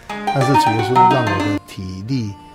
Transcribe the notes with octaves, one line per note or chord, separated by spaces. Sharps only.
G#3
G5
D5
D#4
G5
F#4
F#3
D#4
F3
D4